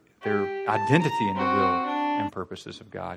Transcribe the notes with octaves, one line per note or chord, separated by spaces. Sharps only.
G4
A5
A#5
C4 F#4
D4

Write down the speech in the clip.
their identity in the will and purposes of God.